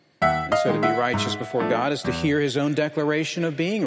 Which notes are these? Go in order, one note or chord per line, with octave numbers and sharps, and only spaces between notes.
D#2 E5 F#5
D#5 F5
D#3 G#3
E5 F#5
G#2
F3 A3 D4
E2